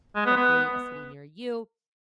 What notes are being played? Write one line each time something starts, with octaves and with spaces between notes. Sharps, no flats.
G#3
B3
B3